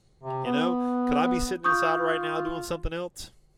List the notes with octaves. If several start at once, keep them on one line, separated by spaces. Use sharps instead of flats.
C3
B3
F4 C#6 D#6 G6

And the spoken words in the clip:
You know, could I be sitting inside right now doing something else?